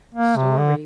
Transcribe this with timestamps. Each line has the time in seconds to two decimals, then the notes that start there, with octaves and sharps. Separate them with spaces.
0.15 A#3
0.36 C3
0.58 D3